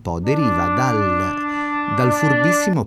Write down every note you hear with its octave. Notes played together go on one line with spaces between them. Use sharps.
D4
D4